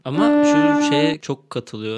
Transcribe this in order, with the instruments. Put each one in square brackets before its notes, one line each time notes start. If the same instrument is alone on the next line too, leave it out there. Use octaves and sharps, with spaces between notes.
[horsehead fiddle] D4